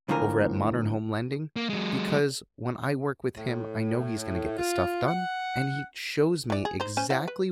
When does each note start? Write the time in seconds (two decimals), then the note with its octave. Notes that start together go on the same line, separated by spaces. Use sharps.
0.08 B1 A2 D3 F3 A#4 G#5
1.56 A#3
1.70 F#3 G#3
3.37 A2
4.58 F4
5.07 F#5
6.50 E3 D5
6.65 G#4
6.80 D#4 C5
6.97 C#4 C5 G#5
7.10 E4 C5 F#5
7.28 B4